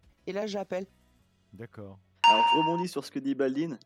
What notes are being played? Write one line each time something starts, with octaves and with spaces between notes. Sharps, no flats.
A#5